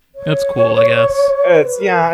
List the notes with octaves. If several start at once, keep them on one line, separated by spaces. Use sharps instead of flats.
C#5
C5
B4
A#4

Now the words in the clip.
that's cool, I guess. It's yeah.